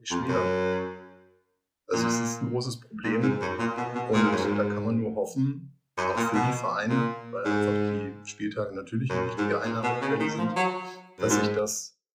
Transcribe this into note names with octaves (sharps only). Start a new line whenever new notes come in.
F2
F#2
A#2
A#2
G#2
F#2
A#2
B2
B2
A#2
G#2
F#2
G#2
F#2
A#2
B2
A#2
G#2
F#2
G#2
A#2
B2
C#3
D#3
F3
F#3
F#2
G#2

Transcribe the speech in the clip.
schmälert. Also es ist ein großes Problem und da kann man nur hoffen, auch für die Vereine, weil einfach die Spieltage natürlich eine wichtige Einnahmequelle sind, dass sich das